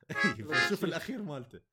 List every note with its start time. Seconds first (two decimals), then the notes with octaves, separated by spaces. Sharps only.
0.13 E4 G#4 C#5 E5
0.51 A3 C4 F4 G#4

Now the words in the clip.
اي فشوف. الأخير مالته.